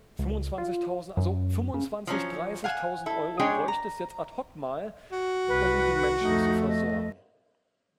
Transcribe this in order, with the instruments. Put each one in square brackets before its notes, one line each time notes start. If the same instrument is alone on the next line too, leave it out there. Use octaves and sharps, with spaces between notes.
[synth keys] C#2
F4
F#2
C#3
[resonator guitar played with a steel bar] F3 F#3 C#4
F5 F#5 G#5
E4 A4
G#3 C#4 D4 G#4 C#5 G5
A#5
[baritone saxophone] F#4
[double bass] C2 [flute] B4
[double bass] F2 A3 [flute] D#4
[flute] D#5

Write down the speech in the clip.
25.000, also 25.000, 30.000 Euro bräuchte es jetzt ad hoc mal, um die Menschen zu versorgen.